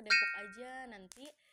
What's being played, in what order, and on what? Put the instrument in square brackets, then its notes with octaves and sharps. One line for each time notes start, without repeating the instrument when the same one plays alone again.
[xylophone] F6 G6 A#6 C#7 D#7 E7